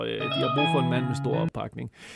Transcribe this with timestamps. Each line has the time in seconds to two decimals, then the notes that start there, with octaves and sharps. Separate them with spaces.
0.19 C#3 D#5
0.32 E5
0.43 D#5
0.58 E3 B3 E4 G#5
0.96 C#3
1.33 E3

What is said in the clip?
øh, de har brug for en mand med stor oppakning.